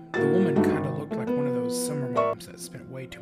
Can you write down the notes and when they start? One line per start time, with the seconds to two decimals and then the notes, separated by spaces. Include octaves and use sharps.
0.14 A2 A#3 F#4 A6
0.56 G2 A3 D#4 F#4
0.71 G#1
1.11 A3
1.27 B3
2.15 A#4 D5 E5 C#6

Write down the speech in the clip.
The woman kind of looked like one of those summer moms that spent way too